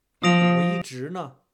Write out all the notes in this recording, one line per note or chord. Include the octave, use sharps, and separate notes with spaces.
F3 D#6 A#6 D7 F7